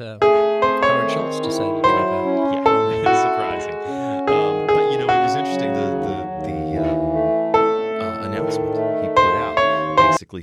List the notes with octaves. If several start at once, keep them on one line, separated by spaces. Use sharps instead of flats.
A3 G#4
C4 C5
C#5
D#3
E4
F#3 C5
C#4
A2 A4
E4 F#4
G#3
C#4
D#3 G#4
D#3 G#4
C#3 F#4
F#3
D#2
D#2
E3
A3
A2 A4
A2
D#3
A3
D#2 C5
D#2 C#5
E3 C5